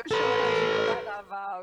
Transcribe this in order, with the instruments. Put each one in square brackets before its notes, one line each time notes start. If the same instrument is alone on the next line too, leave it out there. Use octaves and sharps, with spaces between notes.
[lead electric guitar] A4 B4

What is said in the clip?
eu chorei no carnaval,